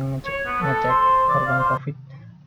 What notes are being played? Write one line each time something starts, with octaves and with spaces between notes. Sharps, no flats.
C#5
B3
A4
C5
D5
F5
C5